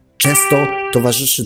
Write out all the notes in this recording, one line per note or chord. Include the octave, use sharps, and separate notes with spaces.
G4